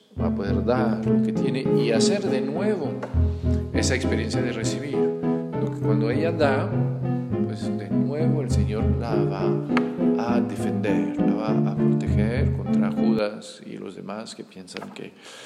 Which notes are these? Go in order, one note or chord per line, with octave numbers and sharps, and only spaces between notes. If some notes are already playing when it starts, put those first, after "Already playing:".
E2 B2 A3
E2 B2 A3
B2 A3 E4 A4
B2 A3 E4 A4
D3 F3 G#3 D4 G#4
D3 F3 G#3 D4 G#4
B2 A3 C4 G#4
B2 A3 C4 G#4
B2 G#3 C4
B2 G#3 C4
E2 B2 G#3
E2 B2 G#3
F2 D3 G#3 C4 E4
F2 D3 G#3 C4 E4
B2 G#3 C4 E4
B2 G#3 C4 E4
E3 B3 E4 G#4
E3 B3 E4 G#4
C3 G#3 D4 A4
C3 G#3 D4 A4
A2 G#3 C4 G#4
A2 G#3 C4 G#4
C3 F3 B3
C3 F3 B3
A2 G#3 C4 F4
A2 G#3 C4 F4
C3 G#3 B3 E4
C3 G#3 B3 E4
E2 C3 G#3 C4
E2 C3 G#3 C4
D3 G#3 D4 F4 G#4
D3 G#3 D4 F4 G#4
F3 B3 E4 G#4
F3 B3 E4 G#4
A2 G#3 B3 F4
A2 G#3 B3 F4
F3 G#3 B3 D4
F3 G#3 B3 D4
D3 A3 D4 F4
D3 A3 D4 F4
E2 C3 G#3
E2 C3 G#3
D3 A3 C4
D3 A3 C4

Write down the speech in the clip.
va a poder dar lo que tiene y hacer de nuevo esa experiencia de recibir. Viendo que cuando ella da, pues de nuevo el Señor la va a defender, la va a proteger contra Judas y los demás que piensan que